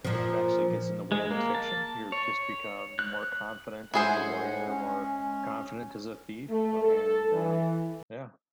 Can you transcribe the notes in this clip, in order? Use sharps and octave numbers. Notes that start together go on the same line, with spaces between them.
A#2 F3
G#3
A#3
A5
C#5
F#6
A2 G#3 E4 G#4 C5 F#5
C#4
A3
A4
E3